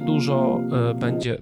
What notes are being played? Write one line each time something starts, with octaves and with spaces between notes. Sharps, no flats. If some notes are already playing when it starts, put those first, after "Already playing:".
Already playing: C3 F3 A#3 F5
C3 F3 A#3
C#3 F3 C4 D#4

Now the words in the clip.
dużo, e, będzie,